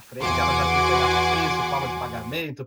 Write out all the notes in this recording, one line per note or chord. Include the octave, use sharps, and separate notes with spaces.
E2 F#4 F#5 G#5 C6 D6